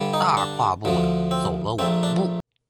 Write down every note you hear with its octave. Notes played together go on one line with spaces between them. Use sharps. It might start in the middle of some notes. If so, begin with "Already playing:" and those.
Already playing: G2 D3 G3
D#4
D4
D2 D3 F3
C4
A#1 A#2 A3 C4
D4